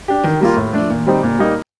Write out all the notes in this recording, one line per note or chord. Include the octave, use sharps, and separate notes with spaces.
D4 G4
D#3
G3 A#3 F4
A2
A3 D4
A#2
G3 C4 D#4
A#2
G3 A#3 D#4